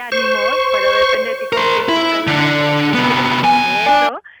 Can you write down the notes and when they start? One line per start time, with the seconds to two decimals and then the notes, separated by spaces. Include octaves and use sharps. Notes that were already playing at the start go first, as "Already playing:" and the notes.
0.12 C5 C#6
1.53 A#4 C5
1.89 E4
2.27 D3 D4
2.94 C3 B3
3.43 F2 G#5
3.86 D4 D5